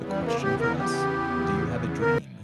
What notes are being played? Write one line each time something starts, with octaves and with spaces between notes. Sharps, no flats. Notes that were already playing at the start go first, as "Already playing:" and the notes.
Already playing: E2 C#3 E3 B3
G3
A#3
G4
A#4
G4
A#4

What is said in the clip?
a question for us? Do you have a dream